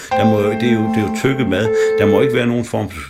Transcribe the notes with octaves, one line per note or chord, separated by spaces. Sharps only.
A3 C5 G5
A4